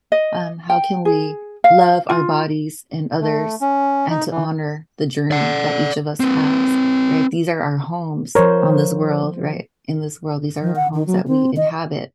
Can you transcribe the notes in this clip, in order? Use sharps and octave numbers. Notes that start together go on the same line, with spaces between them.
D#5
G5
G#4
F5
F4
A3
C#4
D#4
E3
D5 F#5
C4 B4
F3 A#4 C5 C#5
F3
F#5
D#3
F#3
C4
D#5